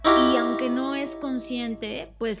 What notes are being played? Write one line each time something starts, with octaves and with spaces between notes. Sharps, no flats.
D#4 E4 F#4 G4 F5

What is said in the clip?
Y aunque no es consciente, pues